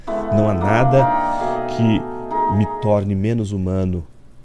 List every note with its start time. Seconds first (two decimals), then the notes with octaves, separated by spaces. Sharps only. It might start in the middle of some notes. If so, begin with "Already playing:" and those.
0.07 G#3 A3 B3 E4
0.61 F3 A#3 D4
0.98 D#4 D5 F5 G5
1.39 B2 A3 D#5 G#5
2.31 D#4 G#4 A#4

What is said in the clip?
Não há nada que me torne menos humano